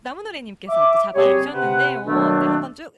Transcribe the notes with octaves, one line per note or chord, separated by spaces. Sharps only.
E5 D6
G3 C4 G4 G#4 C#5
C3 B4 F#5
B2 D#3 F#3 A3 A#3 D4